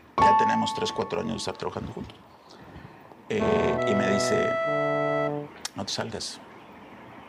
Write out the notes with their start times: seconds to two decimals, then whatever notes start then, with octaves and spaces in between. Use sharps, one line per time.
0.18 A5 C#6
3.39 E2 B2 A3
3.77 E5
4.66 D3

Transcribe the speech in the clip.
Ya tenemos tres, cuatro años de estar trabajando juntos. Eh, y me dice, no te salgas.